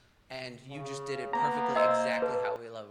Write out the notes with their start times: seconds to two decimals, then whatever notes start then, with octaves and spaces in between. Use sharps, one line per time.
0.70 C#3
1.33 A#3 B3 A#5
1.76 C5 D#5 E6
2.22 A4 B4